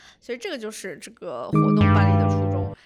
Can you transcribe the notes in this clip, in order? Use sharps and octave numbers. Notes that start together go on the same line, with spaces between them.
D#3 G#3 D6
G2